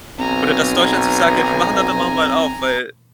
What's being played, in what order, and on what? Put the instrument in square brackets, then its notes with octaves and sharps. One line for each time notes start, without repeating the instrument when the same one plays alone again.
[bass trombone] B1 [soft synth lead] C4 [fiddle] G#5 A#5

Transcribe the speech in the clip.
Oder dass Deutschland sich sagt, ja, die machen das, dann machen wir halt auch, weil,